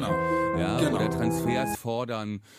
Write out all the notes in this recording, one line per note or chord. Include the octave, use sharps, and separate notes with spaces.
E2 C5
E3
E2
C3 D5
E2 C5
E3 G#5
G#3 G#5